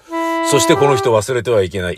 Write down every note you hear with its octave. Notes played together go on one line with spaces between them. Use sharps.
E4
G4